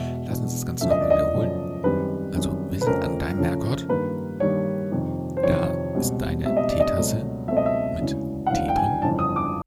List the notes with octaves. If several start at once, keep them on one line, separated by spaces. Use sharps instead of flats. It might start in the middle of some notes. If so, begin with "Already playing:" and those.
Already playing: E1 E2 B2 E5
E1 E2 B2
F#2 C#3 F3 A3 E5
D#5
D5
D#5
F#2 C#3 F3 A3
F#2 D#3 G3 C4 B4
F#2 D#3 G3 C4
B4
F2 C#3 F3 A3 C#4 A#4
F2 C#3 F3 A3 C#4
G2 D#3 G3 A#3 B4
G2 D#3 G3 A#3 C#5
F2 C3 D#3
C5
F2 C3 D#3 C#5
C#2 B2 G3 C4
C#2 B2 G3 C4 E5
D#5
D5
D#5
C#2 B2 F#3 A3 C4
C#2 B2 F#3 A3 C4 E5
D#5
E5
E1 D2 C#3 E3
F#5
E1 D2 C#3 E3 F5
G5
G#5
G1 F2 C#3 E3 A5
D#6
D6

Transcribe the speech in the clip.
Lass uns das Ganze nochmal wiederholen. Also, wir sind an deinem Merkort. Da ist deine Teetasse mit Tee drin.